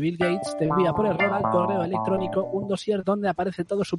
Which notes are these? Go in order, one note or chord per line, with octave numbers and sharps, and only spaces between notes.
D4 E5 G5
D4
D3
F3
A2 D5 F5
A2
B3
A2
D4
B2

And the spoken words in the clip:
Bill Gates te envía por error al correo electrónico un dossier donde aparece todo su